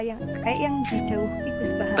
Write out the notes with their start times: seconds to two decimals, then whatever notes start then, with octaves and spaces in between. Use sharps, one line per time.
0.19 F#2 C#3 E3 C#5
0.26 D5
0.33 C#5
0.43 A5
0.67 G#5
0.91 E2 B2 G#3 B3 E4 F#5
1.15 E5
1.39 D5
1.62 F#2 E3 G#3 C#4 F#4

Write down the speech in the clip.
yang kayak yang didawuhi Gus Bahar.